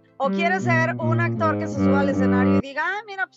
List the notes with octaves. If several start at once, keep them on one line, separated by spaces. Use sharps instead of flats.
G3
B2
A#2
G#2
G2
G2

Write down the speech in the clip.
¿O quieres ser un actor que se suba al escenario y diga, ah, mira, pues